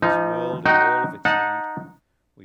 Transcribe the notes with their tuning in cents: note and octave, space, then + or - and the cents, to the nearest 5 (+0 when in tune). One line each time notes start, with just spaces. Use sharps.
F3 -30 D#4 +5
D#4 +0 F#4 +0 G5 -30
D#4 +0 F#5 -20 A5 +0